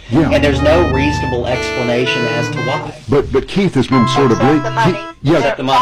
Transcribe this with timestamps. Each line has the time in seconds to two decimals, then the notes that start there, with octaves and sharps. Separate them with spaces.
0.12 G#1 D#2 B2 C#4
0.59 D#5
0.93 A5
1.53 D4 E4 A4
2.06 A#2 D3 D#3 B4
2.56 C5
3.92 C3 E4 C6